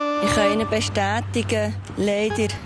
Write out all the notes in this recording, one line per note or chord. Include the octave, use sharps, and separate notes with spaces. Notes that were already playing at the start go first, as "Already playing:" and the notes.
Already playing: D4
G2
G2 G#4